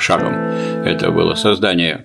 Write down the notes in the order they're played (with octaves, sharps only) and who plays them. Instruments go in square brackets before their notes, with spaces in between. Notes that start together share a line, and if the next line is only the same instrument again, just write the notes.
[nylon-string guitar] E3 C4 D4 [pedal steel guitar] A3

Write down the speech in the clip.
шагом это было создание